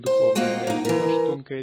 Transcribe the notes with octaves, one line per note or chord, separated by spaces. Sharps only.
C5
A#3 C4 F4 F#4 D#5
A#3 D#4
E3 A#4